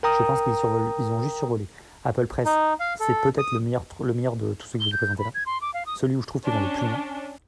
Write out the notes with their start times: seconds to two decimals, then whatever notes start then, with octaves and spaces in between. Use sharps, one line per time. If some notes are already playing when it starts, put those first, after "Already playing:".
0.03 A#4 G5 A#5 D#6
2.45 D#4
2.80 F5
3.00 A4
3.38 D#6
4.80 G7
4.92 G6
5.18 B5
5.34 G#6
5.46 C6
5.61 D6
5.74 F5
5.86 D#6
6.45 C#4 D4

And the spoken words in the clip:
Je pense qu'ils ils ont juste survolé. Apple Press, c'est peut-être le meilleur, le meilleur de tous ceux que je vous ai présentés là. Celui où je trouve qu'ils vont le plus loin.